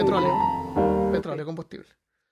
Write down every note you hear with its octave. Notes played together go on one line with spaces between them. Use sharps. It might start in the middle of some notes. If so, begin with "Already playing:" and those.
Already playing: F2 C3 D#3 F#3 A3 A5
B5
A#5
A5
A#5
D#2 D#3 G3 A#3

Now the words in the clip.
petróleo. Petróleo, combustible.